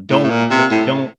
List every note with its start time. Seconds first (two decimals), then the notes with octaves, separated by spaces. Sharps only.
0.10 A2
0.23 A2
0.30 A#2
0.51 C3
0.71 A2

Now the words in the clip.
don't don't